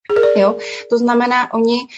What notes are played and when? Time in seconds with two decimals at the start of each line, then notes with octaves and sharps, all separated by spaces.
0.10 G#4
0.16 A#4
0.23 D5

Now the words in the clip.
Jo? To znamená, oni